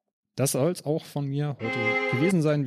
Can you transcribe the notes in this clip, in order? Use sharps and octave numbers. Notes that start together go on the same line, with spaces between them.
C4 G#4